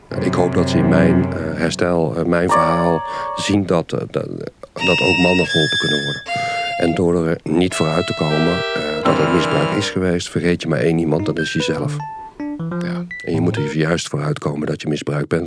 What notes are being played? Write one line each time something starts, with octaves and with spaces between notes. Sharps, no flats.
F#2 C3
C#5 D5 A#5
A#5 E7
G#6 A6
F5
E5
G4 A#4
G2 E3 C4 E6 F6
D#4
G6
B4
D3
A5
D4
E3
F3
B6
A2
A#4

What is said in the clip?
ik hoop dat ze in mijn eh, herstel, mijn verhaal zien dat, dat, dat ook mannen geholpen kunnen worden. En door er niet voor uit te komen dat het misbruik is geweest... vergeet je maar één iemand, dat is jezelf. Ja. En je moet er juist voor uitkomen dat je misbruikt bent.